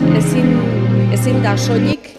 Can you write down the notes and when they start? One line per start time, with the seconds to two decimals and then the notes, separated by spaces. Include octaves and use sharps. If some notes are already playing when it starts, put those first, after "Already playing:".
Already playing: E2 C#3 E3 G#3 C4 D4 D#4
0.49 A#2 G3
1.15 D4
1.49 D4